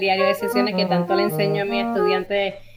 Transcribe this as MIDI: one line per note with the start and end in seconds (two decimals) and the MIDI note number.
0.19 0.32 73
0.40 0.53 70
0.53 0.64 59
0.71 0.87 54
0.88 1.01 53
1.07 1.29 65
1.29 1.57 51
1.65 1.94 58
1.98 2.17 68